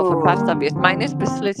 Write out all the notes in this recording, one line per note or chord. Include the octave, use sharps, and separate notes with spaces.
D3
G3 A#3
D3
F3 C4
D3
F3 C4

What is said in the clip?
of Oh. pasta wees. Myne is beslis